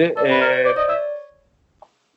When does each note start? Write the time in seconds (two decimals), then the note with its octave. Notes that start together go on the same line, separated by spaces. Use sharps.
0.17 A4 D5
0.29 B4 C#5
0.41 A#4 C5
0.53 C5
0.65 C#5 D5
0.76 D5 D#5
0.89 C#5 E5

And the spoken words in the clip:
Ee,